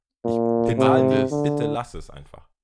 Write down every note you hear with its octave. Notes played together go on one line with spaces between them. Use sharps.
A#2
C3
D3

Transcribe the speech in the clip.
Ich bezahle die, das. bitte lass es einfach.